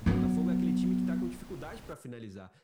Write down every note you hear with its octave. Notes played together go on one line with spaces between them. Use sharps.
F#3 B3